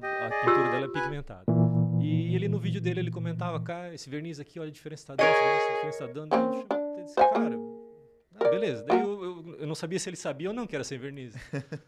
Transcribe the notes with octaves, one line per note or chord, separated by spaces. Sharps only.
G4 D#5
G#4 D5 D#5
F4 G4 E6
B4 G#5 F#6
A#2 E3
G#4 A#4 C#5 D#5
A#3 C4 C#4
D4
C5 F5 G#5
A#3 G#4
A#4 D5
A#3 F#4 A#4